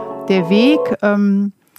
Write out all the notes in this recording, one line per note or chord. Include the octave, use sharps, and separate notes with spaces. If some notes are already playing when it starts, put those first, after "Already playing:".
Already playing: C#3 F#3 A3
A4
B4
C#5
C5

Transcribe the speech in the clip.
der Weg, ähm,